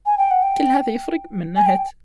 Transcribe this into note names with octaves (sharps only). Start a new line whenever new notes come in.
G#5
G5
F#5
G5
G#5
G5